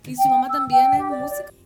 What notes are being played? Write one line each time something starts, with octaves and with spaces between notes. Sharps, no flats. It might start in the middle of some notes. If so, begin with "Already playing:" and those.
G5
E6
G5
G4
D5
D5